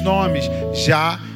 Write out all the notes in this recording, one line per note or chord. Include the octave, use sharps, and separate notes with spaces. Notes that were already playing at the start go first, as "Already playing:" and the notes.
Already playing: E2 E3 B3 E5
C#5
A4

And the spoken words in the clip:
nomes, já